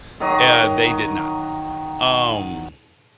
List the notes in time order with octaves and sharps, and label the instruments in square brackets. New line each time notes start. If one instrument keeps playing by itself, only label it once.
[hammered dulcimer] D#3 F#3 D#5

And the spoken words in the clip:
uh, they did not. Um,